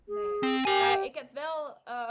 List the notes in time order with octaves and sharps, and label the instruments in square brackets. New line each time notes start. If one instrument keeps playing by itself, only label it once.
[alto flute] G#4
[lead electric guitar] C4
[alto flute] G4 [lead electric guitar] A#4 G#5